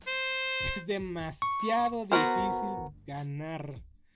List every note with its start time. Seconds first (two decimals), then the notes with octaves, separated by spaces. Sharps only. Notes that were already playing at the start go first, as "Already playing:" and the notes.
0.07 C5
1.42 C#6
2.12 B3 F#4 A#4 C5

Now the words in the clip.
Es demasiado difícil ganar